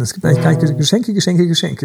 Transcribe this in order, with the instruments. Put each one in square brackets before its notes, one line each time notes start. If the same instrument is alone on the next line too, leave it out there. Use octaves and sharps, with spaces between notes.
[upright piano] B2 [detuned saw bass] E3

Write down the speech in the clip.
Es gibt eigentlich gar nicht Geschenke, Geschenke, Geschenke.